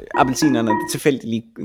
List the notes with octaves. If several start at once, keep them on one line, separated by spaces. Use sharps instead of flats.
F4
D#4
F4